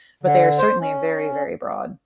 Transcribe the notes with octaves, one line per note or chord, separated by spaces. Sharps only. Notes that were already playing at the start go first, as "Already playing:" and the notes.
D3
C5
C#4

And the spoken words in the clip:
but they are certainly very very broad.